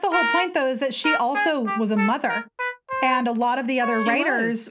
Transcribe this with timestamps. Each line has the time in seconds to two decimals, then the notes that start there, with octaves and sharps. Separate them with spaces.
0.13 A#4
1.05 A#4
1.35 G#4
1.66 G4
1.97 A4
2.29 A#4
2.59 B4
2.90 C5
3.82 C#5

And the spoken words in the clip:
the whole point, though, is that she also was a mother. And a lot of the other She writers